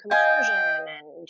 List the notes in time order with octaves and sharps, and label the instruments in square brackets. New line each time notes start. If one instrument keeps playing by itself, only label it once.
[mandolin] D#5 F5 G#5 [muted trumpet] G5